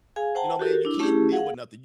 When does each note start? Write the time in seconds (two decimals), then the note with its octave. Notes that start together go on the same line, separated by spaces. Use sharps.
0.16 G#4 F5 G#5
0.35 C5 F#5 G5 A5 A#5
0.59 F#4 G4 A4 A#4
0.85 D4 E4
1.00 A3 C#4 E4 G4 G#4
1.32 G#4 F5 F#5